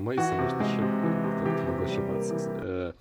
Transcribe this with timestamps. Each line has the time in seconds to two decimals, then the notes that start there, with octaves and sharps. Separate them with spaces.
0.18 E3 F#4
0.39 C3
0.60 G#3
0.82 C3
1.03 E3
1.24 C3
1.45 E3 G4
1.67 C3
1.88 G3
2.10 A#3
2.31 E3